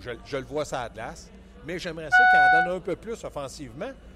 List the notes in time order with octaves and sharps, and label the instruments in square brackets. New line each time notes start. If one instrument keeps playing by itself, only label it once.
[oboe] F#5